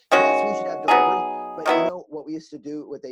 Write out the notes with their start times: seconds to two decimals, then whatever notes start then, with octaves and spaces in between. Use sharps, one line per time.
0.11 D#3 G#3 C#4 F#4
0.88 F#3 B3 D#4 G#4
1.66 D#3 F#3 B3 E4